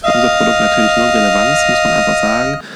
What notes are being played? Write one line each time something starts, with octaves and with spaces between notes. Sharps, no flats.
D#5 F5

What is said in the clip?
für unser Produkt natürlich null Relevanz, muss man einfach sagen.